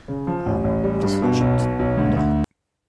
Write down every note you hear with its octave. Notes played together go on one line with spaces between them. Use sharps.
C#3
F3
A1
A1
G3
G2
B2
B1
B2
B1
D2
D2